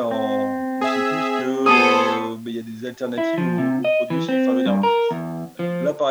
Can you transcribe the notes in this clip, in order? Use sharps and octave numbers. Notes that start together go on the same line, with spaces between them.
C4
G#4 E5
B3 G#4 A4 C5 D#6
E4
F3
C3
D#5
E3
C4
G2
A#4
E2
F3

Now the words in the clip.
on, sait tous qu'il ben, y a des alternatives aux, produits aussi. Enfin, je veux dire, là, par